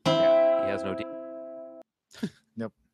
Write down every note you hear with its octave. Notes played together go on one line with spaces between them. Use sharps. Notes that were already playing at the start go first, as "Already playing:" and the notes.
C4 E4